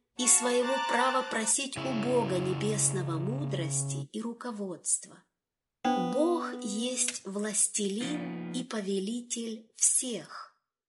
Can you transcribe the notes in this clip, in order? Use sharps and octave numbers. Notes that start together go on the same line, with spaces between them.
F#4 A4 F5 A5 C#6
C5 A5 A#5 D6 F#6 A6
C#3 E4
B3 D4 C5 G5
F3 F#3 A#3 B3 D#4 F4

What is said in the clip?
и своего права просить у Бога небесного мудрости и руководства. Бог есть властелин и повелитель всех.